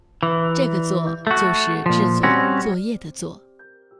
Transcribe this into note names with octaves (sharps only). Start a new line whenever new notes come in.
E3
A3 F#4
A#2 F3
G3 C4 C#4 F#4